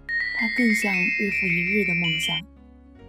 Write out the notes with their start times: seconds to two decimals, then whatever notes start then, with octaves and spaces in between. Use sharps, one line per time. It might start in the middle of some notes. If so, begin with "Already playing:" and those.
0.09 A#6
0.20 B6
0.39 C7
0.58 C#7
0.70 C7
0.82 E7
0.94 D#7
1.32 D7
1.50 C#7
1.67 D7
1.86 D7
2.04 F#7
2.23 G7